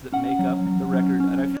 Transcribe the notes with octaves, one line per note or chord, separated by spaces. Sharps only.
C#4 F#5
F#3
F#3
C#4
C#4